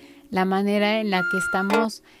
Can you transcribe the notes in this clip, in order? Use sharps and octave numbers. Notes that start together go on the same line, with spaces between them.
F6
D3 A#3